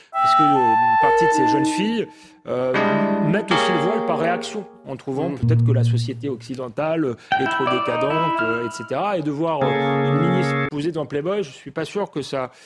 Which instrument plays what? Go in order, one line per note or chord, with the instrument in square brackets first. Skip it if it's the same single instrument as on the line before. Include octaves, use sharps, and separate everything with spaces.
[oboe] E5 [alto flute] G5
[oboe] A5
[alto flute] A#4
D#4
[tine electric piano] G3 G#3 D4 E4 D#5
A#3 G4 G#4 A#4 C#5
[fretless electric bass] A#2
[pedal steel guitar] G5
E4
D5
D#4
E4
F6
[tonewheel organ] C#3 A#3 C#4 G#4 A4